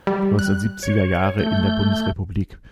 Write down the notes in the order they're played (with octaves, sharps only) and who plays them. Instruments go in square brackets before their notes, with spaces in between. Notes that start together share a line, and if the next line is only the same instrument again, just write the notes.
[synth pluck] G3
F#6
[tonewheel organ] C#5
A3 G6